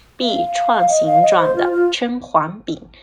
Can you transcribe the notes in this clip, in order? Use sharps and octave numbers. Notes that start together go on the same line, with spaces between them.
F5
F5
D#5
F5
D#5
C5
F4
F4